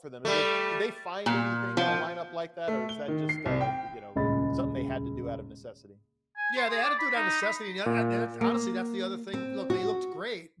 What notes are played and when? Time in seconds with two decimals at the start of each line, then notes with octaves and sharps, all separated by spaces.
0.25 G3 A3
1.26 A#2
1.77 F3
2.68 A3
2.89 G7
3.08 D#3
3.29 C7
3.46 C2
3.61 G5
4.15 D#1 C#2 G#3 D#5 B5 A6
6.37 G#5
6.57 C6
6.71 G#4
6.83 D5
6.99 B5
7.16 D#4
7.42 B5
7.86 A#2
8.41 A#3
9.34 C4
9.70 F#4